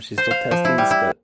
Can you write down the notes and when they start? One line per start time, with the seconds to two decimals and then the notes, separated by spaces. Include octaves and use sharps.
0.18 C5
0.31 F5
0.51 F3
0.65 E4
0.78 G3
0.91 E4